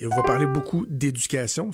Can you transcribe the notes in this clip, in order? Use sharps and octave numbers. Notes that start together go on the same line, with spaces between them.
F#5
C6
G4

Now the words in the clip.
Il va parler beaucoup d'éducation.